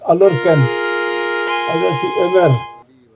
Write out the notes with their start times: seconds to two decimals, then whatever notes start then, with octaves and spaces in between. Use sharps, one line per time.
0.23 F4 A#4
0.58 G#4
1.47 G#5 C6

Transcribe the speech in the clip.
alırken Hazreti Ömer